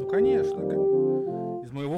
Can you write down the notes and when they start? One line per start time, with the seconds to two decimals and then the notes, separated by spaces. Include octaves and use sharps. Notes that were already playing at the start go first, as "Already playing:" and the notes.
Already playing: G4
0.18 F2 D#3 A#3
0.52 F2 D#3 G3 A#3
0.89 D3 F3 C4
1.25 C3 F3 A3 F4